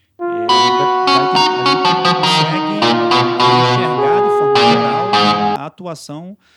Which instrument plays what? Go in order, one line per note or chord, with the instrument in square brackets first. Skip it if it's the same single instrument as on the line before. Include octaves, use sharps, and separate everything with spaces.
[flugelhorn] F4
[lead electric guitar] B3 [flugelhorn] F#4
[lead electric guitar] C#4
D#4
C#4
F3
F3
D#3
[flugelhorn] D#4
[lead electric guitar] A#2 [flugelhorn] F4
[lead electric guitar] B2
[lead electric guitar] B2 [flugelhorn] F#4
[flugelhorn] G#4
[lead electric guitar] A#2
G#2